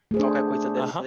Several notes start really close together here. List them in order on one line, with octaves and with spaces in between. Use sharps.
A3 G#4 C5 D4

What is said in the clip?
qualquer coisa dessa uhum.